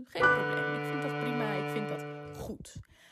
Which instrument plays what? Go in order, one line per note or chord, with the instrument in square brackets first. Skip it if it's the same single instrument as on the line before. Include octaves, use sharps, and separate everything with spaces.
[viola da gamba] D3 [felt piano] B4 D6 F#6